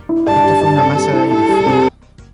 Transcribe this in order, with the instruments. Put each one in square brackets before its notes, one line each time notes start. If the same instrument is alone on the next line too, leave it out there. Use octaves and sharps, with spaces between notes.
[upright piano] E4
[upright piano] G2 [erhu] A5
[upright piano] G4
G2
[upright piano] C3 [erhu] A4
[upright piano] G3
E4
[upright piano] E4 [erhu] A4
[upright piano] G3
C3